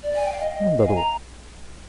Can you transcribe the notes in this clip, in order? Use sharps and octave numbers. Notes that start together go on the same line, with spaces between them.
D5
G#5
G5
F5
D#5
F5
G#5
A#5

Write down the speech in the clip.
なんだろう。